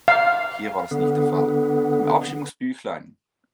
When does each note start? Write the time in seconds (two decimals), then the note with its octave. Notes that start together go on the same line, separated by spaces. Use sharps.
0.08 F5
0.91 D3 B3